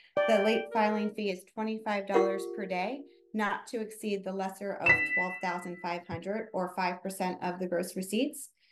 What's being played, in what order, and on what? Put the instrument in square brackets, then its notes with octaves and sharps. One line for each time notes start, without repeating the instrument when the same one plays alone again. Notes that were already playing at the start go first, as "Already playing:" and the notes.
[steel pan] D5 [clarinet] G5
[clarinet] A#4
[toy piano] F4 G4 A#4 F#5
[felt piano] B6 E7